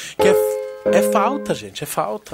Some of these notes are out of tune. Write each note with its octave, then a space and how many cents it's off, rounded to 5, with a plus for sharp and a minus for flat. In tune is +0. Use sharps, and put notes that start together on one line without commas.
G#4 +40 C5 +0
G#3 +0 C5 +0